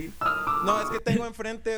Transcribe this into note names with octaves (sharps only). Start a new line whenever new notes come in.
E6
D#6 F6
D6 E6
C#6 D#6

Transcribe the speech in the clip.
sí. No, es que tengo enfrente...